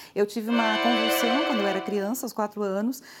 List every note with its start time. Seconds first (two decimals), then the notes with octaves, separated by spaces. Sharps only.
0.50 E4 C5 D5 F#5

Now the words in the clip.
Eu tive uma convulsão quando eu era criança, aos quatro anos,